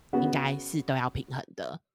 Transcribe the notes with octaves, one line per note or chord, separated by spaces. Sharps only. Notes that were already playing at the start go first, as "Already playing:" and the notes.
C#3 B3 F#4